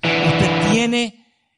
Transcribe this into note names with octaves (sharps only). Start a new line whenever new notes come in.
D3 E3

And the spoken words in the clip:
Usted tiene